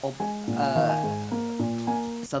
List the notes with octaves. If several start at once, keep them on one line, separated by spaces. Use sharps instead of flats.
G#3 G#5
A#2
G#5
D#3 F5
G#5
G#2
A#3
A#2
A#3 G#5